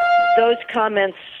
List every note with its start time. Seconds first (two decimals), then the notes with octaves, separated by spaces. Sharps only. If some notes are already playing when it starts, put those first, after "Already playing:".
Already playing: F5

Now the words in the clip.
those comments